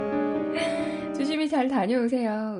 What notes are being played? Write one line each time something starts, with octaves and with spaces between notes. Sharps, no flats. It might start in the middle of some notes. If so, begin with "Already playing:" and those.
Already playing: G#3 C#4
D4
G3 D#4
E4
D#4
D#4